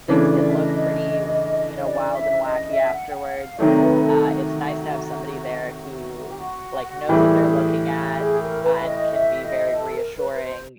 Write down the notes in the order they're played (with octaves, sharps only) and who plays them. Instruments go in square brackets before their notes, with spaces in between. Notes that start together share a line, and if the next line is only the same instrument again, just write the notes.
[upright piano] C#3 E3 A3 D4 [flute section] C#5
[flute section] D5
E5
D#5
D#5
C#5
D5
E5
D#5
E5
F#5
G5
F#5
F5
[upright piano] C3 D#3 F#3 A3 [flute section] D5
[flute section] B4
A4
F#4
F#4
G4
F#4
[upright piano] A2 E3 G3 [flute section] G#4
[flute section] G4
G#4
A#4
B4
D#5
E5
D#5
A4
A#4
B4
C5